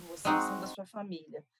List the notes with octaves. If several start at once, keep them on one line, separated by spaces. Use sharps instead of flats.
G#3 C4 D#4 F#4